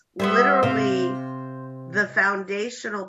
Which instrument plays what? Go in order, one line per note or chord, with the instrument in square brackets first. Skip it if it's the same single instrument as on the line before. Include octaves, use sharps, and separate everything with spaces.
[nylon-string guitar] G3 [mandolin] B3 C5 E5
[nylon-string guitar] C3 F5 [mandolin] C5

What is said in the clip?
literally the foundational